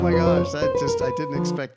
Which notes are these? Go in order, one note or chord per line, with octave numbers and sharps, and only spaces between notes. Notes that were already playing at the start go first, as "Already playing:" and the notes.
Already playing: F2 C#3 F3
B4
C5
C#5
C5
B4
A#4
B4
D3 F3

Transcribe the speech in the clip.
my gosh, that just I didn't expect